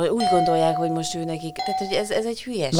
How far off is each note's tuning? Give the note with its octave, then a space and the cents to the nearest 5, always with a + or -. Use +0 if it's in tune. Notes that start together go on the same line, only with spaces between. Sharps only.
F#5 -35
F#5 +45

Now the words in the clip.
Úgy gondolják, hogy most ő nekik, tehát hogy ez, ez egy hülyeség.